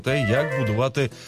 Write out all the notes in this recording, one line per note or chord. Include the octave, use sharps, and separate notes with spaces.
E5
D5
A#4
C5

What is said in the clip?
те, як будувати